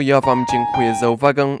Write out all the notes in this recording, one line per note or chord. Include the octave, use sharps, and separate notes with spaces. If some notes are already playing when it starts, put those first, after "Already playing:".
A#5
G#5
G5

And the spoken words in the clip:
Ja Wam dziękuję za uwagę.